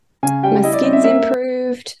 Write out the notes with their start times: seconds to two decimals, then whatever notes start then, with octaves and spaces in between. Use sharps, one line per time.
0.23 C#3 G#5
0.43 G3 G5
0.63 E4 D#5
0.73 D5
0.83 C4 D#5
0.93 E5
1.03 A#3 E5